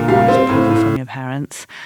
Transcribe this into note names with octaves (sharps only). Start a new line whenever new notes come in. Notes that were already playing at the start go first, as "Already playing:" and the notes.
Already playing: A#2
G3 F5
C4
A2
A2